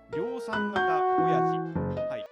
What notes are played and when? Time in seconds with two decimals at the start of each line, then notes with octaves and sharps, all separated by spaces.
0.13 A#4
0.53 G#3 B5 F#6
0.76 F#4 G6
1.18 E3
1.76 F#1
1.97 D#5